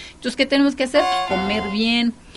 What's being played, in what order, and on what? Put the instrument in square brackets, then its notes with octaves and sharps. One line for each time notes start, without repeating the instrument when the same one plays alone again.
[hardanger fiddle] F4 F#5 [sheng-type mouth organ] C#5 [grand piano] F5
[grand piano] F1 B1 F#5 [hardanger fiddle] F5 [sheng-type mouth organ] C6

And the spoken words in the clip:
Entonces, ¿qué tenemos que hacer? Pues comer bien,